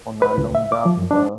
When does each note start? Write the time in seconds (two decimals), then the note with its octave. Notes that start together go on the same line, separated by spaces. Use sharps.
0.22 B4
0.38 C#2
0.55 E5
0.72 D6
0.85 F3
0.97 F#2
1.11 D4